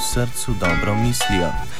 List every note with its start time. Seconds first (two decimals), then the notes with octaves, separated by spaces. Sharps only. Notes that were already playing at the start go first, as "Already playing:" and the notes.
Already playing: A5
0.64 C#4 G#4
1.21 F#5 A5